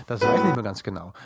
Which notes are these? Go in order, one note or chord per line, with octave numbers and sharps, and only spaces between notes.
A2 F#3 B3 B4